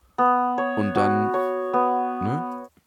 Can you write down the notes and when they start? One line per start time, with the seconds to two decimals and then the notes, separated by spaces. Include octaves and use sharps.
0.18 B3
0.58 C#5
0.96 F#4
1.34 C#5
1.73 B3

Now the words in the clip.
Und dann, ne?